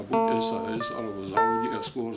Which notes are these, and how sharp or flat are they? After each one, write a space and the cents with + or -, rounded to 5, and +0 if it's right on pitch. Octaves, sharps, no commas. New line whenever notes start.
A3 +45
D5 +15
A4 +30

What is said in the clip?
buď SAS alebo za ľudí a skôr